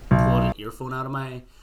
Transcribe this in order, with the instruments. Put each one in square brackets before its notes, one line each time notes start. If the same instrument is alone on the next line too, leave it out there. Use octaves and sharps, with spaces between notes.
[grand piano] B1